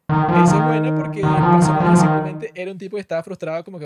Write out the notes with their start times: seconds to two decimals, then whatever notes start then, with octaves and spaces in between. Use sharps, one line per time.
0.09 D#3
0.29 F3
0.48 D#3
1.23 D#3
1.37 D#3
1.43 F3
1.62 D#3
1.80 F3
1.93 F3
1.99 D#3